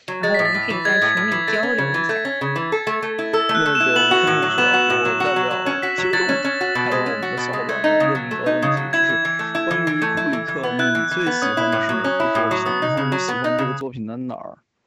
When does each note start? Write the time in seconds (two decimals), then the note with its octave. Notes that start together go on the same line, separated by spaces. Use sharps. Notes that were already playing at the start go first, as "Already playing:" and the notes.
0.08 F#3
0.23 G#3 A6
0.34 A2 B6
0.45 A6
0.54 A2
0.70 E3
0.85 G#3 G#6
1.02 A2
1.17 A2
1.32 E3
1.48 A3 A6
1.63 C#4
1.78 C#3
1.94 E3
2.09 A3 G#6
2.25 C#4
2.41 C#3
2.56 E3
2.72 A4
2.87 A3
3.02 A3
3.19 E4
3.33 A4 E6
3.49 A3
3.55 F#6
3.66 A3
3.75 E7
3.80 E4
3.95 B3 F#7
4.11 F#4
4.27 A2
4.42 F#3
4.58 B3 E7
4.73 F#4
4.90 A2
5.05 F#3
5.20 F#4
5.36 F#3
5.51 F#3
5.66 C#4
5.83 F#4 B6
5.98 F#3
6.13 F#3 A6
6.29 C#4
6.44 C#4
6.61 F#4
6.75 B2
6.91 G#3
7.06 C#4
7.22 F#4
7.37 B2
7.53 G#3
7.69 A3 G#6
7.84 D#4
8.00 C#3
8.15 F#3
8.31 A3
8.46 D#4
8.62 C#3
8.77 F#3
8.93 E4 G#6
9.09 E3
9.25 E3
9.39 A3
9.55 E4
9.71 E3
9.87 E3
10.02 A3
10.17 E4
10.33 E3
10.48 E3
10.63 B3
10.79 E4 F#6
10.95 E3
11.11 E3
11.26 B3
11.42 C#4 D#6
11.57 E4
11.72 A2
11.89 F#3
12.04 C#4
12.20 E4
12.35 A2
12.51 F#3
12.66 B3 D#6
12.82 D#4
12.97 C#3
13.12 F#3
13.28 B3
13.44 D#4
13.58 C#3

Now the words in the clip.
然后我们可以在群里交流一下。那个悟空同学，我代表听众还有我们的小伙伴们问一个问题，就是关于库布里克，你最喜欢的是哪部作品？然后你喜欢这个作品的哪儿？